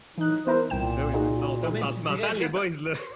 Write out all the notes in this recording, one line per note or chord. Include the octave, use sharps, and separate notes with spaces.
E3 D#4 F#6
B3 E4 A#4 C5
C2 A#2 G5 E7
D#4 F#4 G#4